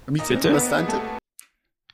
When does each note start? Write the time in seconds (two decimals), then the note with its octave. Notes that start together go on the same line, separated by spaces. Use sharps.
0.19 A#2 D#4 D#5
0.43 A#2
0.54 B3 B4
0.65 C4
0.77 G#4
0.88 G3 A3 A4